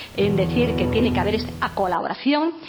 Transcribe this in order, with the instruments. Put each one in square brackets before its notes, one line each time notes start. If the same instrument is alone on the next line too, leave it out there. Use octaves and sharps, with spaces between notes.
[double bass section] G1 E2 B2